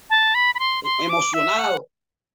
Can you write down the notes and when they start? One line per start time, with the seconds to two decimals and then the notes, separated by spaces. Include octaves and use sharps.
0.10 A5
0.35 B5
0.55 B5
0.59 C6
0.84 C6
1.09 D6
1.34 E5
1.59 F#5